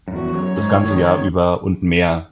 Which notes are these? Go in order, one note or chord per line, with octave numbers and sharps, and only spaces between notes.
F#2
E2 F#4
F#2 C#5
G#2
A2
D#3
D#3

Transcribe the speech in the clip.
das ganze Jahr über und mehr.